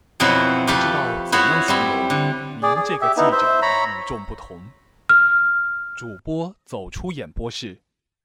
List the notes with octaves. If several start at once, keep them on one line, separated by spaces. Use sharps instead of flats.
F2 B2 F#3 C4 E4 B4
F2 A3 G4 B4 E5 A5
B3 E4 F#4 C5 C#5
G3 C4 E4
D3
G#4 D5
G#4
G4 E5
B3 D#4 E4
C5 E5
C#5 A#5 B5
F6